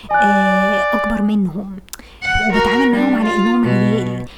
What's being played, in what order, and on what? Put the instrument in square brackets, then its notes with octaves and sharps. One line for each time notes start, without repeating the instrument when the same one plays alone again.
[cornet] D5 [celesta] G#5 F#6
[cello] F#5
F#4 A#4
G3 D4
F4
B2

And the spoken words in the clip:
آه، أكبر منهم. وبتعامل معاهم على إنهم عيال.